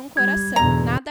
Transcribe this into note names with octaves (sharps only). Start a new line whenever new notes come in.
G3 G#6
E2 G#2 B2 D3 A#5